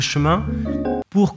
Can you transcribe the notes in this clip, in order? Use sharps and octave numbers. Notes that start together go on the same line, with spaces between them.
G6 D7
D#2
D#2 D3
A3 B3
C#4 D4 F4 C#5 D#5
B3 G#4 C5 F#5 G5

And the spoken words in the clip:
chemin pour